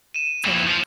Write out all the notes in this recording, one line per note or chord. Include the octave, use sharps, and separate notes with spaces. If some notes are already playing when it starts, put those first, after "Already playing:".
D#7 E7
D#2 E3
F3